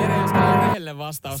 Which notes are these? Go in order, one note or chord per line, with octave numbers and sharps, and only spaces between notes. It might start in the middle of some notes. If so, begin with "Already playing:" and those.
Already playing: A#1 G#2 D#3 G3
A#1 G#2 D#3 G3